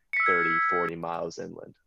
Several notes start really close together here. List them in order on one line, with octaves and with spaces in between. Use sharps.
C#7 B6 E6 F6 G#6